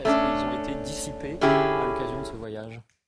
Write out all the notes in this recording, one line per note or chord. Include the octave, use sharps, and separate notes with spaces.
A3 C#4 D4
D3 C#4 E4 G4 G#4